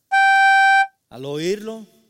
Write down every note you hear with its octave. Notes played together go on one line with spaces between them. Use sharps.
G5